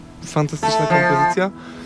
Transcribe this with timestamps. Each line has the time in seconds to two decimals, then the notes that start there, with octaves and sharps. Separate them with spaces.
0.63 A3
0.90 F3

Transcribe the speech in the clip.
fantastyczna kompozycja,